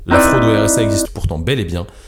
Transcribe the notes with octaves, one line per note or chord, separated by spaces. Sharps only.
C4 D#4 E4 B4 D5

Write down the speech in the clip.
La fraude au RSA existe pourtant bel et bien.